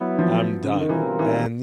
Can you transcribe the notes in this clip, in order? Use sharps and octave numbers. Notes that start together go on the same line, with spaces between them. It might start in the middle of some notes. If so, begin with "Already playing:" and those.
Already playing: F#3 B3 E4
F3
C#3
D3
D#3
B2 E3 G3 C4 F4 A#4
E3
D#3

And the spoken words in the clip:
I'm done. And